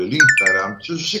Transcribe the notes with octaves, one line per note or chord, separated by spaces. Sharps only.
F#6
A6
D7
A6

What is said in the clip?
el Instagram. Yo, sé